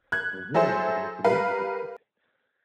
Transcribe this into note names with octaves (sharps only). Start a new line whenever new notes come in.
F#6 G#6
F#3 E4 G#4 A4 C5
G3 A#4 B4 F5